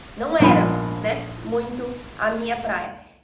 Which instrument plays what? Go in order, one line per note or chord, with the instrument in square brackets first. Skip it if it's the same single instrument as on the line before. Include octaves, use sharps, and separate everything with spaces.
[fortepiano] A#1 G#2 F3 [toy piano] C#5 F#5 B5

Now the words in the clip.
não era, né, muito a minha praia.